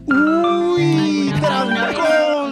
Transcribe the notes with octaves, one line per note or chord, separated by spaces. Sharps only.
G3 F6
G3 E6
G3 D6
D4
D3
G3
G3
D3
G3 B5
D4 G5
G5
D4 F5
D5
D4
F5
G5
C4 F5